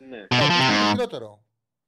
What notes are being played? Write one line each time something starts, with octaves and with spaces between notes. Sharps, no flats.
B2
D3
F3
C3
G#2